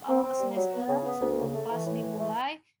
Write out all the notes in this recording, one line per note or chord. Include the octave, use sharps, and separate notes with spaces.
C4
C4
G3
F#3
B3
C#3
B3
D2
C#3
A3
E3
A2
E3
A3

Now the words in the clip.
awal semester sebelum kelas dimulai,